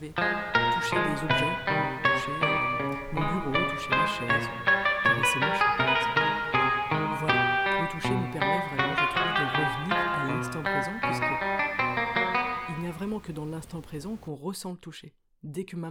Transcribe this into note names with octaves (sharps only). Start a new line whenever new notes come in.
F3 G#3
A#2 A#4
F3 G#3
C3 B4
D#3 G3
C3 C#5
D#3 G3 D5
C#3
E3 G#3
C#3 D5
E3 G#3 C5
A#2 C#5
G3 C#5
D5
A#2 C#5
B4
G3 A#4
G#4
C3 A#4
B4
A#4
D#3 G#3 A#4
C3 G#4
D#3 G#3
B2 G4
G3
B2
G3
C#3 F#4
F4
F3 G#3 F#4
G4
C#3 G4
F3 G#3 F4
B2
G3
B2 C#4
D#4
G3
D4
B2 C4
A#3
F#3 A#3
B3